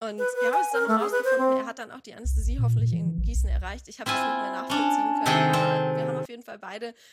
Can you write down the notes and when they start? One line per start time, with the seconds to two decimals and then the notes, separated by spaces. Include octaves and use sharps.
0.18 B4
0.35 B4
0.53 G#5
0.73 A#4
0.88 A3
0.99 G#4
1.11 B4
1.24 C5
1.38 C4
2.25 C2
2.41 A1
2.58 A#2
2.79 A#2
2.92 E3
3.05 E3
3.18 A1
3.35 B1
3.49 B1
4.06 C4 E4 F4 G#5
4.70 C#4 D4
5.26 C3 D#3 G#4 A4 G5
5.53 C4